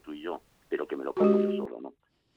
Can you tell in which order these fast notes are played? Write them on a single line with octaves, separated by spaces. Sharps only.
F#4 G#3 G4